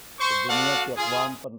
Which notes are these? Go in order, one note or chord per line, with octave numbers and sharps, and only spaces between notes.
C5 C#6
F#4 A4 D5 F5 F#5
F4 G#4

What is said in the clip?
کہ دنیا کے اقوام پر